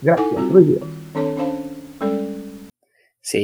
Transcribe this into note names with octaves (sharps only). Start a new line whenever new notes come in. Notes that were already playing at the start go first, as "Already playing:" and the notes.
D#4 E4 A4 F#5 G#5 D6
G3 C4 F4 F#4
D#3
D#3 C4 D4 A4 C#5 A5
C#4 D4 C5 F5 A5
G3 G#3 C#4 A4 D5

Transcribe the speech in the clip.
gracias, Ruiz Díaz. Sí.